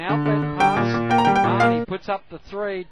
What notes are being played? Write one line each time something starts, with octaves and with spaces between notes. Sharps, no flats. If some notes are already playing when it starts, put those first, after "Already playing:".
D3
D3
D3
G3 G5
A#2
A#2
A#3 G5
A#5
G3 G5
G5
A#2
A#3 F5